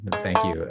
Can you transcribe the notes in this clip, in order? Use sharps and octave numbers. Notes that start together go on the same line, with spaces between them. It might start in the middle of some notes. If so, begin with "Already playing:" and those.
G#3
A3